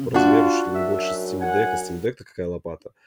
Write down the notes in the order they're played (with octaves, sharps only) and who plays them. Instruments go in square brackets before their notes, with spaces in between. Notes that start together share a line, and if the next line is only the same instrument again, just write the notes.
[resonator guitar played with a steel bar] D4 F#4 [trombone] F4
[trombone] F#2 [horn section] E5
[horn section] F#5 G#5